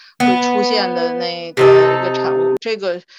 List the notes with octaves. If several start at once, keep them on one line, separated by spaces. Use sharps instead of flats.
B3
C3 D#4 A4